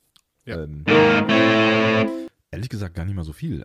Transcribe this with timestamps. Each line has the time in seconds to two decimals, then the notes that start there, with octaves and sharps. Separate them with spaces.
0.88 G#2 D#3 A#3
1.29 A3 C4 E4 C#5